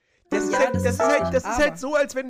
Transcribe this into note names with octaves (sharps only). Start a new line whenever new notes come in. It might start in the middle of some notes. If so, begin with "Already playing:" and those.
D4 F#4
B4 C5 B5
F#2
A#4 E5 G#5 A5 D6
F2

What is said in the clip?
Das ist, ja, halt, das, das ist, ist halt, das ist halt so, als wenn